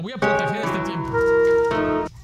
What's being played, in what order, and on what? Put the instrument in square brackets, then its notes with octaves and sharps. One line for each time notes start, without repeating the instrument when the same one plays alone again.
[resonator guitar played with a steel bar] G#3 G4 C#5
E3 F#3
[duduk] A#4
[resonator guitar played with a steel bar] F3 A3 [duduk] D#4